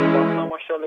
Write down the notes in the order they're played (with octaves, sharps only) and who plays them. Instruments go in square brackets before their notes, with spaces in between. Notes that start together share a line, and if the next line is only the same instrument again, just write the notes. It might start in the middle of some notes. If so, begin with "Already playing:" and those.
Already playing: [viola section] E3 G#3 C#4 E4